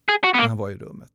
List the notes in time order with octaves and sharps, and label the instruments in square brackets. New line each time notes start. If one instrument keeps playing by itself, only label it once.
[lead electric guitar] G#4
F#4
B3
A#3